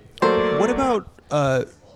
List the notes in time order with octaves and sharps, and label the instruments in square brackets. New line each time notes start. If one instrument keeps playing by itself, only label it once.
[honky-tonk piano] F#3 A3 A#3 [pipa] C5 [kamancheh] D5